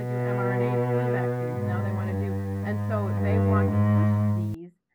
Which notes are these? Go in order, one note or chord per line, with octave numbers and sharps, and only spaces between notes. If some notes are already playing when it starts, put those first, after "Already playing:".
Already playing: B2
G#2
G2
G#2
G2
G#2